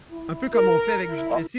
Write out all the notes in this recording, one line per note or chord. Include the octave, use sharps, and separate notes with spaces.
E4
A#4
E4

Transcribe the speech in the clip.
Un peu comme on fait avec Duplessis.